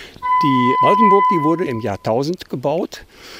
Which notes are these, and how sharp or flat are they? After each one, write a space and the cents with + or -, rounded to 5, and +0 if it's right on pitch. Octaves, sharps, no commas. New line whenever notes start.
B5 +30